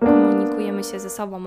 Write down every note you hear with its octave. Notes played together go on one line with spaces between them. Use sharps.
A#3 B3 D4